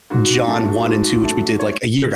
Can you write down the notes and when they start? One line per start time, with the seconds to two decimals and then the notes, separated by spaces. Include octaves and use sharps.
0.10 G#2 F#4
0.48 F#3 A3
0.85 G#2
1.23 F#3 A3
1.59 C#5